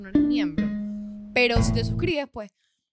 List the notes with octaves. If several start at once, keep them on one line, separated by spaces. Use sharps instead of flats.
D4
G#3
E1 A2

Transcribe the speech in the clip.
no eres miembro. Pero si te suscribes, pues